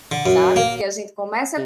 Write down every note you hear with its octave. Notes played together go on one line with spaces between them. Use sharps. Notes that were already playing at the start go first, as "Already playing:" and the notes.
D3
F#2
A#3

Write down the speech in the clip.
sabe? Porque a gente começa Sim.